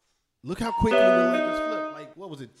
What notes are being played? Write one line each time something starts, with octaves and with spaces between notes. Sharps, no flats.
A#5
B3 G4 C#5 E5
D#4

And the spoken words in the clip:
Look how quickly the Lakers flipped. Like what was it?